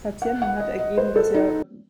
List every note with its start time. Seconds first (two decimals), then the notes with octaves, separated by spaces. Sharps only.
0.22 F#5
0.42 F#5
0.60 D#5
0.79 D#5
0.98 C5
1.16 A4
1.34 D#4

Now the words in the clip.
Patienten hat ergeben, dass er